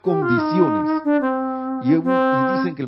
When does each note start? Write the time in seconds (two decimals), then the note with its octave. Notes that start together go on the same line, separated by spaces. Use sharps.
0.04 G4
0.22 F4
0.37 D#4
1.04 D4
1.21 C4
2.02 C4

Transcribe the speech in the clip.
condiciones. Y, y dicen que el